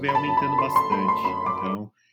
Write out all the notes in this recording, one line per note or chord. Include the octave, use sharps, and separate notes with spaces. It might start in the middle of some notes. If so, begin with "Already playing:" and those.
Already playing: F#2
B5
A5
F#2
B5
D3 C6
C6
A3 B5
C6
F#2 B5
D6